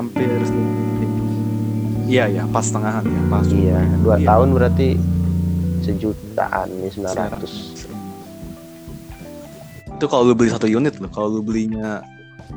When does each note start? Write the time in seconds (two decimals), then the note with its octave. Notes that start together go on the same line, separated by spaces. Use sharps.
0.16 A2 F#3 A#3 D4
3.06 F2 D3 F#3 A#3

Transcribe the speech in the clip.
Hampir seminggu. Iya ya pas tengahan ya pas iya 2000. dua Iya, tahun berarti sejutaan nih 900 itu kalau lu beli satu unit loh kalau lu belinya